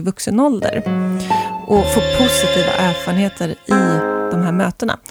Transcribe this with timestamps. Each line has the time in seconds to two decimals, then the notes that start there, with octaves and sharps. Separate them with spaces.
0.62 D#5
0.86 F#3
1.30 A5
1.76 D#2 C#4 F4 C5 C#5 A6
3.71 G#2 C4 E6 G6 G#6